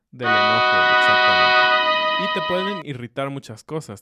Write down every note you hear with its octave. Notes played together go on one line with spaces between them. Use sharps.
F#4 D#5 B5